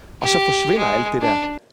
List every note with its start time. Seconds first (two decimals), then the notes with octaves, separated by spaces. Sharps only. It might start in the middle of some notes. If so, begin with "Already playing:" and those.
0.22 G4
0.78 G#3
1.21 D4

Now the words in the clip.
Og så forsvinder alt det der.